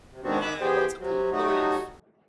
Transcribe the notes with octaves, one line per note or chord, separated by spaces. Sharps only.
C3
G#2 D#3 B3 C4 D4 F#4
D#3 B5 D6 E6 F#6
E3 B3 G4 G#4 C5 G5
C3 F#3
F#3 G3 A3 D#4 F#4